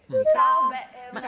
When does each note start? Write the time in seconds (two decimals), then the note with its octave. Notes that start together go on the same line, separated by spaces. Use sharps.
0.13 C5
0.25 D#5
0.37 C6